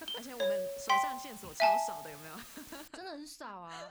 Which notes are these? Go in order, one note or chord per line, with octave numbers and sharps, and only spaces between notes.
G7
C#5
G5 C6 B6
E5 G#5 A5